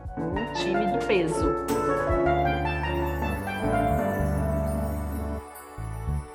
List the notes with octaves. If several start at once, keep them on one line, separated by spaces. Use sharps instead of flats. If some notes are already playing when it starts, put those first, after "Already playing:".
D3
A#5
F3 C#4 A5
F5
D3 A#4
F3 C#4 A4
D3 A4
C#5
F3 C#4 E5
F5
D3 G5
A5
F3 C#4 A#5
A5
G2 A5
G5
D3 A3
F5
G2 D5
D3 A3
G2
D3 A3